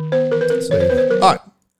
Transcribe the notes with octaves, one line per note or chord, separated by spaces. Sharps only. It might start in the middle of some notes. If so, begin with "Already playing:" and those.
Already playing: D#3
B3 C5
E3 A#4
B4
C4 A#4
D#3 C#5
C5
B3 B4
C5
F#3 A#4